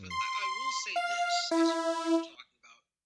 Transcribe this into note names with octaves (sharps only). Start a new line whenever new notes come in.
C6
F5
E4